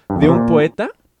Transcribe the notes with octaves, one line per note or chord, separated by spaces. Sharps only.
G2
F2
E2
C3
A#2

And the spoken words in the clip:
de un poeta